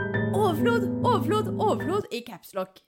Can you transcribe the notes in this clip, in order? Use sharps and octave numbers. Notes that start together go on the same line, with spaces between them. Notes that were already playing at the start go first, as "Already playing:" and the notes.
Already playing: A2 G3 B5 G6
A2 A6
B3
A2
G3
A6